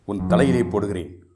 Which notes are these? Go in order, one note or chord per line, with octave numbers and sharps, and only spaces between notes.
F#2
F3
F#2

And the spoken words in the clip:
உன் தலையிலே போடுகிறேன்.